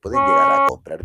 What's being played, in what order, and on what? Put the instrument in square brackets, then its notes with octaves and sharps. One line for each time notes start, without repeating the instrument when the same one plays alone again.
[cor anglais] C#4